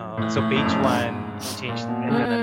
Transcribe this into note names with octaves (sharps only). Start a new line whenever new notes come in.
A2
A2
F2
F#2
G2
G#2
A#2
B2
C#3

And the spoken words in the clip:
Oo, so page 1 Ah, okay. change ito na Mm-mm.